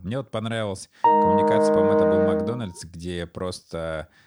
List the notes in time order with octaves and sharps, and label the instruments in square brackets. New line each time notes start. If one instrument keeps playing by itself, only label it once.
[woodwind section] D#3 G#3 [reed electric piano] A#5